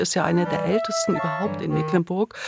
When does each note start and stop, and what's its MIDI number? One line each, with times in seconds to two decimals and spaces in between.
0.18 0.43 62
0.44 0.67 52
0.44 0.67 55
0.72 1.16 76
1.16 1.41 73
1.16 1.41 76
1.16 1.41 77
1.16 1.41 81
1.16 1.41 85
1.44 1.61 43
1.44 1.61 50
1.44 1.61 52
1.44 1.61 54
1.44 1.61 55
1.69 1.96 51